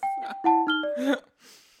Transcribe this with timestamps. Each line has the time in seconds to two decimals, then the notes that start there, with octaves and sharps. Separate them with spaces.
0.03 G5
0.44 E4 F#5 A5
0.67 D#4 F6 G7
0.83 D5